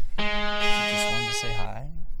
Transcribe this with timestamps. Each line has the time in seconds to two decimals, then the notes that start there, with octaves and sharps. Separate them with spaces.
0.19 G#3
0.61 G#4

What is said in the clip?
she just wanted to say hi,